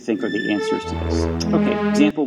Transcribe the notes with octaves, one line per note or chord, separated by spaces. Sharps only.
A6
A4
E2
G#3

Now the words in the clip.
think are the answers to this. Okay, example